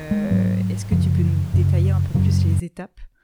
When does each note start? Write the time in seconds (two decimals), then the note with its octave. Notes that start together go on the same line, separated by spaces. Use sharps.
0.11 G#3
0.31 G#2 F#3
0.92 F#2 C#3 F3
1.53 F#2 C#3
2.14 F#2 C#3 F#3